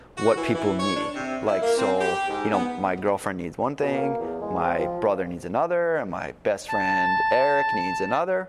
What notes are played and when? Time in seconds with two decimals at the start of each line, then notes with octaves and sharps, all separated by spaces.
0.16 F#4
0.36 E3
0.55 E3
0.79 C#5
0.94 D4
1.14 C3
1.46 E4
1.62 A#3
1.77 C4
1.99 G4
2.29 G#2
2.52 B3
3.82 B2
3.95 A#3
4.20 E2
4.41 G#3
4.62 C4
4.79 F3
6.69 A5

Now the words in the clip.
what people need. Like, so, you know, my girlfriend needs one thing, my brother needs another, and my best friend Eric needs another.